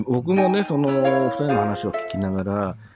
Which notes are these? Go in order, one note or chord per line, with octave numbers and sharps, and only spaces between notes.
D#4 D#5 G5 G#5
D4 E4 C#5
E4 A#4 C#5 F5
F4 G#4 C5 F5
A4 E5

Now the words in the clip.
で僕もねそのお二人の話を聞きながら